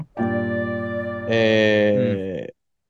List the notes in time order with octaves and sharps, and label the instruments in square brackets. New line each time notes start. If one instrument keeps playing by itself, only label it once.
[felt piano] G2 A#2 G5 [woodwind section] D5